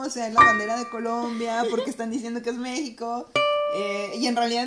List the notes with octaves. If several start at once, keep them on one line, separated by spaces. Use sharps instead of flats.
D6 A#6
D5